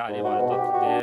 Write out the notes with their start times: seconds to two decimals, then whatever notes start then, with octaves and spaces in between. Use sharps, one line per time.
0.09 G#2
0.24 F#4
0.39 B2
0.51 G4
0.74 F#4
0.86 D4